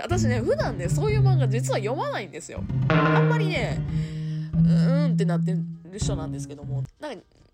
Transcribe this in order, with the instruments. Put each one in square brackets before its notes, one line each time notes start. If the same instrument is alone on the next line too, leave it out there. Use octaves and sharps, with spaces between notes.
[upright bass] A2
B2
C#3
D3
C3
G2
C3
C#3
D#3
D3
D#3
D3
D3
D#3
E3
C#3
C3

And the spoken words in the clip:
私ね、普段ね、そういう漫画実は読まないんですよ。あんまりね、うーんってなってる人なんですけども、なんか、